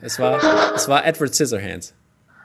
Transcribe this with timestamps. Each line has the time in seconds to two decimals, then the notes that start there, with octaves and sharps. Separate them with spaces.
0.23 A4
0.33 D5
0.43 D#4
0.52 G#4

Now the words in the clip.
Es war, es war Edward Scissorhands.